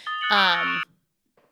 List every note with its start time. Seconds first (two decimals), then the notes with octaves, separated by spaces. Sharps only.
0.06 D#6 A6 G7
0.21 D#6 F#6 A6 C#7 F#7
0.34 C#6 E6 D7 F7 G7
0.54 F6 F#6 G#6 A#6 C#7
0.67 C#6 E6 E7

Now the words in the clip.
Um